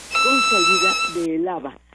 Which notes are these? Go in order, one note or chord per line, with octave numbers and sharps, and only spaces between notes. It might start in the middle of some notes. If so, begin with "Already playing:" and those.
E6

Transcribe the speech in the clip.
con salida de lava.